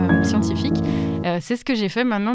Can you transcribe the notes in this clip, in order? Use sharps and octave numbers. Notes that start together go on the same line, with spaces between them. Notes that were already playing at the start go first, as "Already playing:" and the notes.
Already playing: F#2
A1 G#6
A1
E3
E3
A1
A1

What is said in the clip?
scientifique. C'est ce que j'ai fait maintenant.